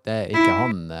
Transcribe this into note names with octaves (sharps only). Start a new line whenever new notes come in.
E4